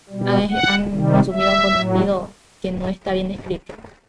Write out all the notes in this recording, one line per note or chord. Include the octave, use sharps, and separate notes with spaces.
B2 G3
F#5
C3 D#3 G3
E5
A2 F#3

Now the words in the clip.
han, han consumido un contenido que no está bien escrito.